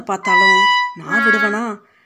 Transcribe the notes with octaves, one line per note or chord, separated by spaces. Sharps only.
B5
C#4